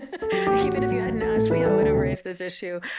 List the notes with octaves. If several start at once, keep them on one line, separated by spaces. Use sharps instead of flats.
A4
F#3 G4
A1 G4
A1 F#4
A2 F#4
F#3
A1
A1 A4
A2
E3 B4
B4
G3 A4
D2
C3